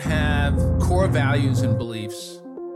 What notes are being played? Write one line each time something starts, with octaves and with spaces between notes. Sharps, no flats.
A#1 E2 A3 C4
G#2 B2 C4